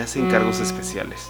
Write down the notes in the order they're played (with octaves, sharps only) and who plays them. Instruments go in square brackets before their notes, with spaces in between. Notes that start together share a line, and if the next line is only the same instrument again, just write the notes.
[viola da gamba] F#3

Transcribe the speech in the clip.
hace encargos especiales,